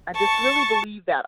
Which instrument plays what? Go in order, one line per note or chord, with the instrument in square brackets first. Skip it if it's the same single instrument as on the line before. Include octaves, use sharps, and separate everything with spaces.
[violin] A5 C#6